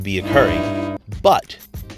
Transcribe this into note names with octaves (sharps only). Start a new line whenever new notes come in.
G2 D#4 E4